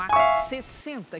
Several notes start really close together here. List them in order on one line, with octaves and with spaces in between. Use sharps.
G#5 C#6 E5 F5